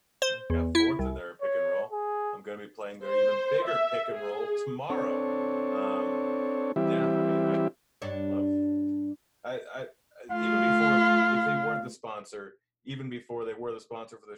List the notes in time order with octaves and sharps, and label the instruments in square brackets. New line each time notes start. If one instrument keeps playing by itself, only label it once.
[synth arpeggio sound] C5
E2
E4
C2
[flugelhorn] C#5
G#4
[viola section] C5
E5
G#4
[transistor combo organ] C4 D4 A4 C#5
E3 G3 C4 E4 G4 E5
[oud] G2 D4 C#5
[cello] A3 F4 [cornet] F5